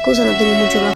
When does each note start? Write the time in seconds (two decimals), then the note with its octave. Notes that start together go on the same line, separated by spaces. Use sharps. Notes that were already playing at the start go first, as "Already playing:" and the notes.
Already playing: E5
0.24 C#4 F#4